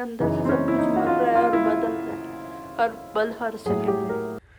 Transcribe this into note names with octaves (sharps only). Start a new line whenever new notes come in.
F#2 C#3 E3 D#4
C4
C#4
E4
D#4
F#4
F4
F4
E4
F4
A2 F#3 G#4
G4
A#4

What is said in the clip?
अंदर से सब कुछ मर रहा है और बदल रहा है। हर पल, हर सेकंड में।